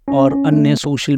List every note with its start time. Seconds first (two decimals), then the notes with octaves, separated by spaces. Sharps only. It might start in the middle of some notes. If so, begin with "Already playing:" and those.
0.08 C#4
0.30 C#4
0.53 A3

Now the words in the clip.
और अन्य सोशल